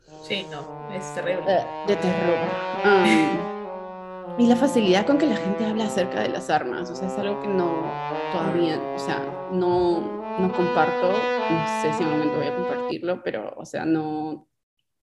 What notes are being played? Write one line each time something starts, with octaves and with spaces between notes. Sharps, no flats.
D#3
D3
D#3
E3
F#3
G3
G#3
F#3
F3
E3
C3
B2
C3
C#3
D3
D#3
C3
C#3
F#3
G#3
A3
B3
B3
A3
B3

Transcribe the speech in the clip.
Sí, no, es terrible. eh, de terror. Y la facilidad con que la gente habla acerca de las armas, o sea, es algo que no todavía, o sea, no, no comparto, no sé si en el momento voy a compartirlo, pero, o sea, no,